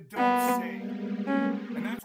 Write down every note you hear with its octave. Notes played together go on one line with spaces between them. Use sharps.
G3 A#3 B3
G#3 B3
C#4